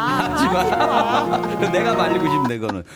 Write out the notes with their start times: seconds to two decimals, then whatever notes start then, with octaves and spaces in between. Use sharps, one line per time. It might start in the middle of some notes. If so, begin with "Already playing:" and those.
Already playing: D3
0.09 F#3
0.26 D#2
0.42 F#3
0.59 A#2 F#5
0.69 F5
0.76 A#2 D#5
0.91 G#3 F5
1.09 A#2
1.26 F3
1.43 G#3
1.59 F3
1.76 A#2
1.93 F#3 D#5
2.10 F#3 A#5
2.27 B5